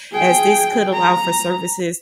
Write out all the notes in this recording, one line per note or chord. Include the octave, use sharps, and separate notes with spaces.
G#4 G5
A#5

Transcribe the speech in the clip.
as this could allow for services